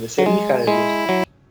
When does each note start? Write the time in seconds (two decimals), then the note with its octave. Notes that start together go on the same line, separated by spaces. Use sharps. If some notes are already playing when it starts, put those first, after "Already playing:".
0.19 F#3
0.26 G#3
0.67 G#3 E4
1.09 F#3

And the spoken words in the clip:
de ser hija de Dios.